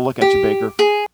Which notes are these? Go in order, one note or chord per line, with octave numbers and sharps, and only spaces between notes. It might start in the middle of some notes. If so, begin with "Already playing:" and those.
G4
G#4